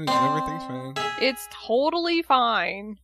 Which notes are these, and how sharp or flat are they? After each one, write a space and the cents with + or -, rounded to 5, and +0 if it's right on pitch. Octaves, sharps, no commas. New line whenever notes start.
C4 +0 D5 +35 C6 +0
G#4 +0 E5 +0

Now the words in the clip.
It's everything's fine. It's totally fine.